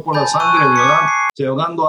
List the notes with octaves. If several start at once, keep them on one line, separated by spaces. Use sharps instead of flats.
G#5 A5 B5 G6 A6
C#6 E6 F#6 D#7
G#6
D6 B6 C#7
C7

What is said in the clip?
por la sangre, ¿verdad? Llegando